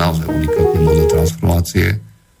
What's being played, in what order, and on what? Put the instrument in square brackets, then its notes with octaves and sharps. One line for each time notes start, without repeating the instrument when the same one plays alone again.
[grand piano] D#4
A#4
G#4
F#4
G#4
A#4
G#4
A#4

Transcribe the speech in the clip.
naozaj unikátny model transformácie